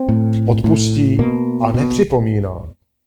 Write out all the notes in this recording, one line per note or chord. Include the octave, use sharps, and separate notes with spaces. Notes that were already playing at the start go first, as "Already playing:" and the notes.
Already playing: C4
A2
A2
B2 A#3
B2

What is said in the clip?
Odpustí a nepřipomíná.